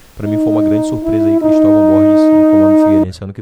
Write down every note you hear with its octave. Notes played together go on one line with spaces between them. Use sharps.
D#4
E4
D#4